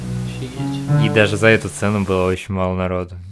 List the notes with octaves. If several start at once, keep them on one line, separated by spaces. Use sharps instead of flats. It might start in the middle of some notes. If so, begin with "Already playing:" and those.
Already playing: B1 B2
C#3
D3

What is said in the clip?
Офигеть. И даже за эту цену было очень мало народу.